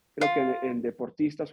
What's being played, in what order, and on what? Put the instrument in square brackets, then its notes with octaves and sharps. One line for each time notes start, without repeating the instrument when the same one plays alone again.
[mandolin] F4